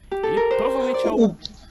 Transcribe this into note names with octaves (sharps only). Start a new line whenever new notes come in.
G4
A4
A#4
C5
D5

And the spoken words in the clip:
Ele provavelmente é o, o